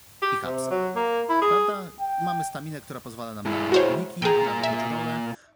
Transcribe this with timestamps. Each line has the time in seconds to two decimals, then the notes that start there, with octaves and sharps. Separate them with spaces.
0.22 G4
0.44 C3
0.71 F#3
0.95 A#3
1.29 E4
1.41 G#4
2.00 G5
3.46 G#3 E4
3.72 F#4 C5 C#5
4.22 A#2 G#4 G5 A#5
4.63 E5